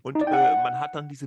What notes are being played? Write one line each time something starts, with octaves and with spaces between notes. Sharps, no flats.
D#4
D5
G5
F#5